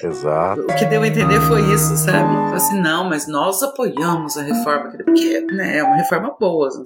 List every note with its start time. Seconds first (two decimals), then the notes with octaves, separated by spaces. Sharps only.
0.11 F#4
0.69 D#3 C#5 F5 B6
1.20 C#2 D#6
2.13 G#3 B3 D4 A5
3.97 B5
4.09 A5
4.51 A#3
5.07 E4
5.49 A6
5.84 G5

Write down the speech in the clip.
Exato. O que deu a entender foi isso, sabe? Falou assim, não, mas nós apoiamos a reforma, porque né, é uma reforma boa, não